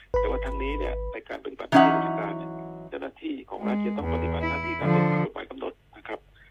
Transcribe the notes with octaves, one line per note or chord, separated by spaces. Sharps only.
G#1 B4 B5
E3 F#3 C#4 D#4 E5 F#5
G#3
E2
E4
D3 F3